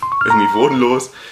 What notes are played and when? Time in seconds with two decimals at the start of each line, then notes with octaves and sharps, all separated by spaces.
0.03 C6
0.12 C#6
0.21 F6
0.30 A#5